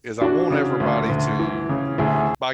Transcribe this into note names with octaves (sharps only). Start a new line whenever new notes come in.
E3 D4 F#4
C#3
D2
D2
E3
C#3
D2 E4 G#4